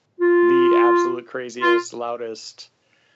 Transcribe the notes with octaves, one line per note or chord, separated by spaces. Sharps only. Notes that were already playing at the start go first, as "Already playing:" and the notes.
F4
F4